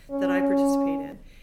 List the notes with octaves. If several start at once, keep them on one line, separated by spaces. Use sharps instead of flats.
C#4
C#4